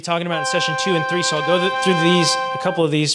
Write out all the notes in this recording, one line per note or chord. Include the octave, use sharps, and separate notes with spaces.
C5 G5